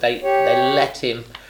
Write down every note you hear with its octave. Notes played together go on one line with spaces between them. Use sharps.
G4 C#5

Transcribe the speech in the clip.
They they let him